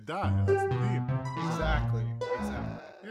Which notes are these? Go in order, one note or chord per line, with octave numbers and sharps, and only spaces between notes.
G2
G4
B2
C3
B5
E3
A1
A#2
B4
C#2
A1